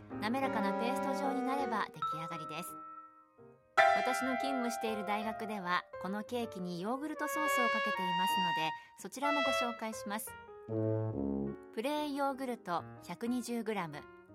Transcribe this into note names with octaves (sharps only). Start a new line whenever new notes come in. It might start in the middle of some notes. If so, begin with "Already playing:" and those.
C4
G3 C#4
B3 A#4
E6
E5 F5 G5 A6 B6
C#5
A#5
E5
A2
C#2